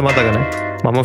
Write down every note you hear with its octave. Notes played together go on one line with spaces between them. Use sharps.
D#4 F4 F#4 C5 D5 E5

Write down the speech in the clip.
මතකන මම